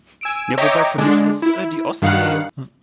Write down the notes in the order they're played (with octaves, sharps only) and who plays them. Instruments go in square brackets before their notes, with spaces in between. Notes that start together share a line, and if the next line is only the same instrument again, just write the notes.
[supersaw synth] G#5 E6 D7
C#5 D#5 E5 G5 A#5 D6
D3 G#3 D4
E4
G2 D#3 F5 F#5 F#6